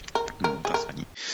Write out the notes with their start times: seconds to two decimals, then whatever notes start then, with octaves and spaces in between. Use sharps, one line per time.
0.15 A#4
0.44 A#4
0.65 G#4
0.74 A#4